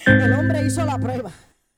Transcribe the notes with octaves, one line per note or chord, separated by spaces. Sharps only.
C2 G#2 C4 G6 A6